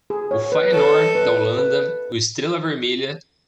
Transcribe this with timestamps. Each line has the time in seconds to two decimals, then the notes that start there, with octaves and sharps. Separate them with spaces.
0.10 G#4
0.31 C#5
0.52 B4
0.65 B4
0.73 A4 C#5
0.94 D#5
1.15 B4
1.58 B4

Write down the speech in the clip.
o Feyenoord da Holanda, o Estrela Vermelha